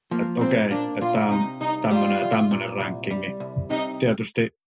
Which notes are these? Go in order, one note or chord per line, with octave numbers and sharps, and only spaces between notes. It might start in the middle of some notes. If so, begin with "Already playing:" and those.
F3 A#3
A#2 C4
A#3 D4
A#2 F4
C3 D#4
C2 D#4
G3 F4
C2
A#2
C2
G3
C2
C3 D#4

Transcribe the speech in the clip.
Että okei, että tämä on tämmöinen ja tämmöinen rankingi. Tietysti